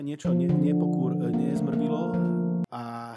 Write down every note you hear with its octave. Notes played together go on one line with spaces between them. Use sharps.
F3
D3
A#3
A3
A#3
F3